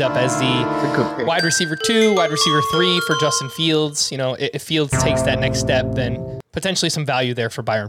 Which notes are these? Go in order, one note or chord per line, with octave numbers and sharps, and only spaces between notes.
D2 D3 D#3 D4 E4 F4
G6
A4
C7
D6
C#6
A#4
F6
C6
A1 F2 C3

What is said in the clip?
up as the It's a good pick. wide receiver two, wide receiver three for Justin Fields. You know, if Fields takes that next step, then potentially some value there for Byron